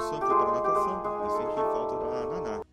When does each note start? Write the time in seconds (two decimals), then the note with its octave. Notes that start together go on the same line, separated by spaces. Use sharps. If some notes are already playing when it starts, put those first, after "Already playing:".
Already playing: A3 F4 A4
0.21 G4
0.30 G#3 F4 G#4
0.64 G4
0.75 G#3 A#3 G#4
1.04 G#3 G#4
1.19 D#4
1.34 A4
1.46 G#4
1.56 A3 A4
1.64 G3
2.08 A#3